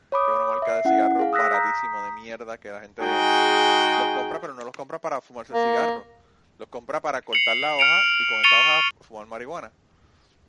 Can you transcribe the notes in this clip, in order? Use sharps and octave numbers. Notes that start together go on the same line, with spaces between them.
C#5 B5 D6 D#6
E5 C7
C#4 E4 F#5
G#4 F5
D#6 E6 F#6 A#6 B6
A#5 D#6 G6 B6
G#3 D#4 F#4 G#4 G5
A#3
C7 C#7 F7 F#7
F6 C#7 D7 F7
C#6 A6 C#7 D#7 F7 G7